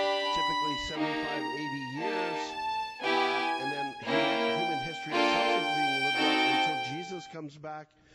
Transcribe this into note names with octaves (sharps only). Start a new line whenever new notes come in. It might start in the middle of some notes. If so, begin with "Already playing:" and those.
Already playing: D4 G4 B5
A#3 D#4 G4 A#5
A#3 D#4 G4 A5
A5
B3 E4 G4 G#5
A#3 C#4 E4 G5
A#3 D4 F4 A4 G5
C4 D#4 F#4 A4